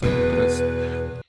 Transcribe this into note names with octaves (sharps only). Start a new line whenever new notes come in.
E2 B2 B4